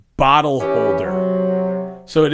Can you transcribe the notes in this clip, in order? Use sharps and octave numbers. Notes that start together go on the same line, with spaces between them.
E3 C#4 G4
C3 F#3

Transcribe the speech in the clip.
bottle holder. So it